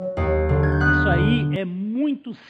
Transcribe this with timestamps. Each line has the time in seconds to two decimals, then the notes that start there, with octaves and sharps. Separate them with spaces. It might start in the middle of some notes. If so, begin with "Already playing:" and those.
Already playing: F#3
0.17 D#2
0.49 D3
0.63 G#6
0.72 G6
0.80 B3 F#6
1.12 D3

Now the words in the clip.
Isso aí é muito